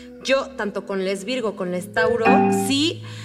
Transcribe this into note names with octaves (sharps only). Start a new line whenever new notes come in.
B4
G3 B3 C#4 G4 F5 G5